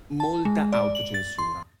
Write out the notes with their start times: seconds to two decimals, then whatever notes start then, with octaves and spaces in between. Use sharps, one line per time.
0.20 A5
0.45 G#3
0.72 D5
0.95 F#7
1.14 A6
1.38 C6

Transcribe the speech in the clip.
molta autocensura.